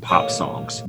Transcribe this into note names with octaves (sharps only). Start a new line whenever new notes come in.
A1 D#2 C#5 D#6